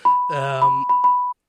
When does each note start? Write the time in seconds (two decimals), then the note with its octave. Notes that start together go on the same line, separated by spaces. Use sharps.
0.05 B5
0.62 B5
0.89 B5
1.04 B5